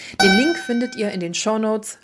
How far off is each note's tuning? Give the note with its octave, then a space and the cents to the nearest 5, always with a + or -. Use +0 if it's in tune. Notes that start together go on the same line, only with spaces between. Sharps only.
G5 -40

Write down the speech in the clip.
Den Link findet ihr in den Shownotes.